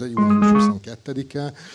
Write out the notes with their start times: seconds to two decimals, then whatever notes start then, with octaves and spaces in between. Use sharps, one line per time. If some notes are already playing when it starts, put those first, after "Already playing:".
0.17 G#3 C6
0.30 D#6
0.42 G#3 D#6
0.55 C#6